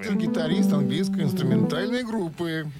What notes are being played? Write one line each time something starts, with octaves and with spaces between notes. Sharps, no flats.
G3
A3
B3
B3
G3
F#3
E3
A3
B3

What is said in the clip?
лидер, гитарист английской инструментальной группы.